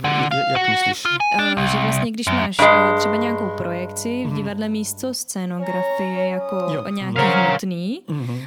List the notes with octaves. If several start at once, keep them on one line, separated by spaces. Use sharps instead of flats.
D3
F5
F#4
F4
G#5
D4
C2
F#2
G2 G#3
C#4 C#5 A#5
D#6
F#3 A#4 C5 C#5 F5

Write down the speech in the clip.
Jak myslíš? Uh, že vlastně, když máš uh, třeba nějakou projekci v mm. divadle místo scénografie jako jo. nějaký mm. hmotný, mm.